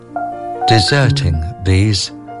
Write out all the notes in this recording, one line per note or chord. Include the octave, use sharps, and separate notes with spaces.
F5
F#5
G6
C#3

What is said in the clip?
Deserting these,